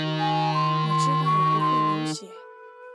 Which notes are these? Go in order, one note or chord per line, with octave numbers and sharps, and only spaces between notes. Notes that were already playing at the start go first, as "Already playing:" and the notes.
Already playing: D#3
G#5
C6
C6
C#6
C6